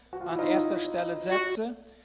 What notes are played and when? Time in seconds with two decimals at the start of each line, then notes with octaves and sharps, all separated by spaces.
0.13 F#4
0.21 F4
0.29 E4
0.39 D#4 F4
1.31 F#4